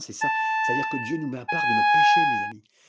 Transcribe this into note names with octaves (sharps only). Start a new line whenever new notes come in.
A5
G#5